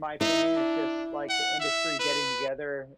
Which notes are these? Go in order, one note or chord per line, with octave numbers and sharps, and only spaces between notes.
D#4 E4
D4
F#5
E5
B4